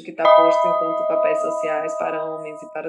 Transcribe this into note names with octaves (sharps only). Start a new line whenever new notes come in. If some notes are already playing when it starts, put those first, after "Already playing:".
D#5 E5 B5 D#6